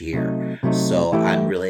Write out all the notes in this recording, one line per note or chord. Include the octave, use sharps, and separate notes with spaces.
C3 F#3 A3 D#4
C3 F#3 A3 D#4
E3 A3 E4 G4